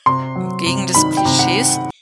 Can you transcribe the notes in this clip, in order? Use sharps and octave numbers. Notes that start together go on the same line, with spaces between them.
C3 C6
F#3
C3
D#3 B5
G5
C3
F#5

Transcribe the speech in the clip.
Entgegen des Klischees